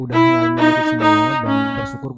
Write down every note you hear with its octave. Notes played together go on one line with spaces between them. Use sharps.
E4
D#4
D#4
C#4